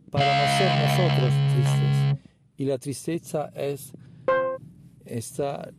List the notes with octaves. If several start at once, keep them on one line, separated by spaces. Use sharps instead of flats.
C#2 F5
C5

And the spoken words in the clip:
para no ser nosotros tristes. Y la tristeza es está,